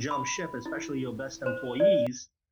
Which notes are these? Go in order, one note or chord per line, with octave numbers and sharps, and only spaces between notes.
B5
E4
C5
D5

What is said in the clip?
jump ship, especially your best employees,